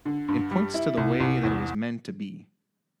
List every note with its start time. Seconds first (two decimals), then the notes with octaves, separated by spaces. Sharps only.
0.05 D3
0.28 G2
0.51 G3
0.74 E4
0.97 C2
1.20 C2
1.43 E2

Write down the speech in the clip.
It points to the way that it was meant to be.